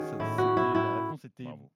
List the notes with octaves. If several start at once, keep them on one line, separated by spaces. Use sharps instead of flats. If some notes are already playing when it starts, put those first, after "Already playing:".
Already playing: D#3 C#4 F#4 G#4
A2 E4
F#4
A2
E4
A2 E4